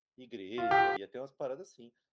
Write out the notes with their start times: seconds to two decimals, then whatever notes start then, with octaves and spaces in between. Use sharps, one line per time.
0.58 F4
0.71 G4